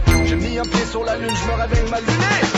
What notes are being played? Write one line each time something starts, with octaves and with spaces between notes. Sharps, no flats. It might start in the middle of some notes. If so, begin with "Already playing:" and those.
E2 E4 C7
A#5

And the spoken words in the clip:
j'ai mis un pied sur la lune, je me réveille mal luné,